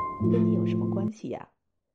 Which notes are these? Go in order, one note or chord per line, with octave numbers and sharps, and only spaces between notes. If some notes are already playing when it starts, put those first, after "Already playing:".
Already playing: C6
A2 F3